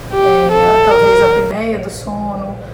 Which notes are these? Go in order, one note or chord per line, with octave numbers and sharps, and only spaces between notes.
G4
A4
A#4